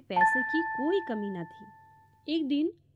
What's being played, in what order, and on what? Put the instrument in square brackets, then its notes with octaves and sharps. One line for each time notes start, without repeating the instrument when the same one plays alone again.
[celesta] A5 A6